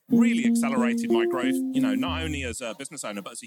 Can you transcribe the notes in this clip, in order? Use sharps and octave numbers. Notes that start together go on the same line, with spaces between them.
A#3
A#3
A#3
F4
C4
C4
E2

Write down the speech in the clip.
Really accelerated my growth, you know, not only as a business owner, but as a